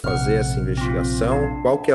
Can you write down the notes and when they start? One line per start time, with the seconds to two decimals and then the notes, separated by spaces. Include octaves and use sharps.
0.04 A#1 C3 F#5 F6
0.77 C4 F4
1.32 D4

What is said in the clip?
fazer essa investigação? Qual que é